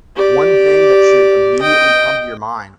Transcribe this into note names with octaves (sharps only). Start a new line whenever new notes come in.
G4 D5
D#5 G5